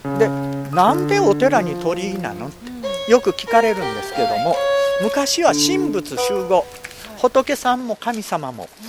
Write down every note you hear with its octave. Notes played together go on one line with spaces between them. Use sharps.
C#3
D#6
D3
F3
C#5
A#4
G4
F5
C#5
D3
B4 F#5 B5 D#6 D7 F#7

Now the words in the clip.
でなんでお寺に鳥居なの？うん。よく聞かれるんですけども、は昔は神仏集合、仏さんも神様も、